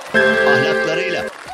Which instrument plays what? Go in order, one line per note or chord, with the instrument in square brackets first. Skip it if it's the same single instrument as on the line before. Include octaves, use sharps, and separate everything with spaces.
[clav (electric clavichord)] A3 [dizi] G4 [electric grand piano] C5 G6 G#6